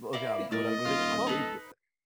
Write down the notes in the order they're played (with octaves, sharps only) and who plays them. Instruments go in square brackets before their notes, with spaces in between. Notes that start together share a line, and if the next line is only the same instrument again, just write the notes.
[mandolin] A#3 E4 D5
[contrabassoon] A2 [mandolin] A#4 D5 E6 [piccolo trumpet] D#5
[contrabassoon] D#1 [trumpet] F4 [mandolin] F6
[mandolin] D#4 B4 [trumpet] A4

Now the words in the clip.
O sea, Sí, por algo se llama pop. K-pop.